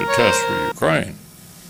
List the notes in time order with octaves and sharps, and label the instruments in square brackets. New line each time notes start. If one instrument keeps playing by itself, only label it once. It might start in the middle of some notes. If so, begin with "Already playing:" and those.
Already playing: [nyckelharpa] A#4
[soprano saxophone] C#5
C5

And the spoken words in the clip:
a test for Ukraine.